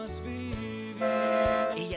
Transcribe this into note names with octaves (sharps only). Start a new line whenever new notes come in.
G#3 F4 C5 E5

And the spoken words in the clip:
has vivido. Ella